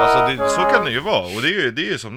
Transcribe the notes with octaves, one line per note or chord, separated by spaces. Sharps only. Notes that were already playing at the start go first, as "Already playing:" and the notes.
Already playing: E4 A#4 D#5 F#5
G#3 C#4 G#4 C#5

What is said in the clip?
Alltså det, så kan det ju vara och det är ju, det är ju som